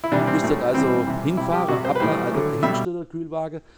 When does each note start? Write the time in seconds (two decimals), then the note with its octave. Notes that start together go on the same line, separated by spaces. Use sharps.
0.04 E4
0.12 C3 E3 G3 D4
0.27 C4
0.43 A2 F#3 A3
0.74 C3 E3 G3 C4
1.06 C3 E3 G3
1.37 C3 G3 E4
1.53 G4
1.68 C3 G3 F#4
1.85 C5
1.95 B4
2.00 A2 E3 G3 C5
2.31 D3 F#3 A3
2.63 B2 G3 E5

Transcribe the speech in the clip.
Muss dort also hinfahren, abla also hinstellen, der Kühlwagen,